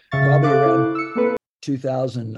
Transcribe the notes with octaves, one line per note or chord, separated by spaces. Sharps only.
C#3 E5 F5 C#6 A6
A4 C5 F5 D6 F#6
E4
E6 C#7
A#3 C4 A4 B4